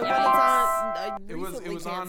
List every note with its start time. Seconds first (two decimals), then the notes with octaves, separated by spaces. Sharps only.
0.02 E5
0.10 G5
0.18 D6
0.26 C6
0.34 E5